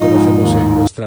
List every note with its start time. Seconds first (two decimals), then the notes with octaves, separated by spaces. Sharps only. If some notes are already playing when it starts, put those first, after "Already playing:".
Already playing: G#2 F3 D#4
0.14 G#2
0.44 D#2